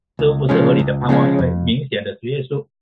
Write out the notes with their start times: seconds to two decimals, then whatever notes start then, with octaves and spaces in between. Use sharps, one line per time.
0.19 C#2
0.49 C#3 F3 G#3 C#4
0.79 C#2
1.09 C#3 F3 G#3 C#4
1.39 F2